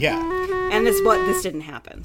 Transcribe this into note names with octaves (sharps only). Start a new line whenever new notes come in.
E4
F#4
G4
F#4
F#4
G4
F#4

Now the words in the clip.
yeah. And this what this didn't happen.